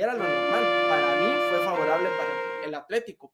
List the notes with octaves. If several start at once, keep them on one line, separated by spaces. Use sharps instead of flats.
F4 D5
A#4 C5